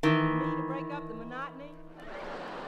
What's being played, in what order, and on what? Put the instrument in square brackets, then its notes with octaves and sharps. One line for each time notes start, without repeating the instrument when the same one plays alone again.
[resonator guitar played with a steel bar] D#3 E3